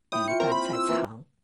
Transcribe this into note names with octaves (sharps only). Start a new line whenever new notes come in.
E4 C#5 G5 D#6
E4 F4 C#7
C4 A#4
B5
E6
E3 A#3